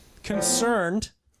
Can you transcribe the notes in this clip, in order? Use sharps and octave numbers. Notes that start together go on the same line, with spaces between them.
A2 F3 D5
B3